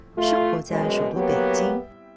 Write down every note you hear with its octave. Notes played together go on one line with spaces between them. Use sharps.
A3 F4
F#2 B2 G#3
F#3 A#3 B3 G4